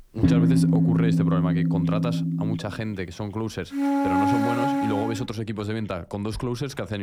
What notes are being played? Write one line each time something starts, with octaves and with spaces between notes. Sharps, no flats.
E3 C4 C#4
C#4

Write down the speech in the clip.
Muchas veces ocurre este problema, que contratas a mucha gente que son closers, pero no son buenos, y luego ves otros equipos de venta con dos closers que hacen el